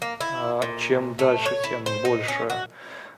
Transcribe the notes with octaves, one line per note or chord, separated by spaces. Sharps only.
A#3
E4
A#2
A3
C#5
E4
C5
D#4
C#4
F#4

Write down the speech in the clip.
А, Чем дальше, тем больше.